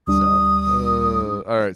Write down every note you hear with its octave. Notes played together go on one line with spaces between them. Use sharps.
D2 G3 D4 D#6